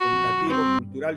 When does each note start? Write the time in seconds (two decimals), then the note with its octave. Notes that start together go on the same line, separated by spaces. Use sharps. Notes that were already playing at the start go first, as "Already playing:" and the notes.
Already playing: F#4
0.48 C4